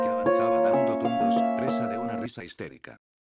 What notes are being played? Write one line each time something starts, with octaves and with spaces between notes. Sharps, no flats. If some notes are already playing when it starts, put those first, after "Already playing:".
Already playing: A#3 A#4 C5
F4 C#5
C#4 E5
F5
A#3
E5
A#3 E5